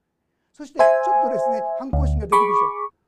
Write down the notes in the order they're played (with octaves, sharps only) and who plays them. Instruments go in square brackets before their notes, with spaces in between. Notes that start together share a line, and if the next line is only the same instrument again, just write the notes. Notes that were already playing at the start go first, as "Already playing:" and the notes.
[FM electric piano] C5 E5 G#5
D2
G#4 B5 C#6 D6